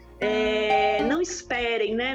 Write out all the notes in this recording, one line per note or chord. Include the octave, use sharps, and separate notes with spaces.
B3
G5
D4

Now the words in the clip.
é, não esperem, né?